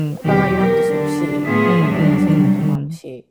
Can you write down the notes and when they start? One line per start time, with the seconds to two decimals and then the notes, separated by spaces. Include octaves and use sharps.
0.24 E2 B2 F#3 C4 G4
0.58 F#3 G4 A#4
0.89 D3 D4
1.46 A2 B3 F4 G#4 E5
1.81 E2 F#3 G3 D4
2.33 C3 F#3 G3